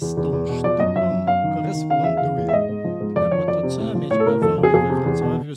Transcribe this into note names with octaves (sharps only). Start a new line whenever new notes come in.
E2
E2
E2
B2
F3 D5
F#2 D#5
F#2 E5
F#2
F#2 F5
D#3
D#3
D#3
C#3 F5
E2 E5
E2 F5
E2
E5
G#2 D#5
G#2
F3
G#2
F2 D5
F3 C#5
F2 D5
C3
A2
F3
A2 C#5
A4
A2 A#4
F2 A4
F2
G#4
F2 G#4
C3
E2
B2